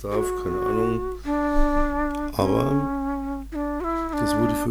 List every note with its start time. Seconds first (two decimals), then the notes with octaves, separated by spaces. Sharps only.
0.11 G#4
0.15 F#4
1.25 D4
2.39 C#4
3.52 E4
3.55 D4
3.81 F#4
3.84 E4
4.09 E4
4.13 D4